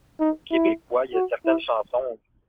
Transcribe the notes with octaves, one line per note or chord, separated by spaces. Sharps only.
D#4
E4
F#4
E4